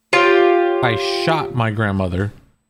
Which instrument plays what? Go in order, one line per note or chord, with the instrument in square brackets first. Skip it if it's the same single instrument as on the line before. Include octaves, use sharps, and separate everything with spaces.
[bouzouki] F4 G4 C#5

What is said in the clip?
I shot my grandmother.